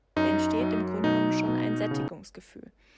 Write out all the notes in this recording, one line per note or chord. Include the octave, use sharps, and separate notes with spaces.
F#2 D#4
F#3
B2 D#4
B2
C#3